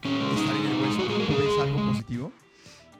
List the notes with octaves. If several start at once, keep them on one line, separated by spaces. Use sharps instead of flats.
A#2 C#4
G#3
A#2 D#4
G#3
A#2
G#3
A#2 F#4
G#4
G#3
A#4
C#3 G#4
G#3
C#3
G#3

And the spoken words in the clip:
¿Estar en el hueso? ¿Tú ves algo positivo?